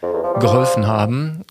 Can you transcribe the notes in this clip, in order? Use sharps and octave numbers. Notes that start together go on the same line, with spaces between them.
F2
E2
F3
G3
F3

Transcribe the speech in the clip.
geholfen haben.